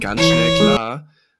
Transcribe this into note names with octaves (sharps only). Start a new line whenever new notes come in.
E3 C#5
G#3